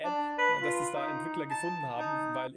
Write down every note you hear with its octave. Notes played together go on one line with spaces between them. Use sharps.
D4
B4
F4
D#4
A5
D#4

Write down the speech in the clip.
App dass es da Entwickler gefunden haben, weil